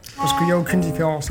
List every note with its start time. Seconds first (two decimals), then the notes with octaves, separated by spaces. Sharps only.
0.18 C#4
0.64 F2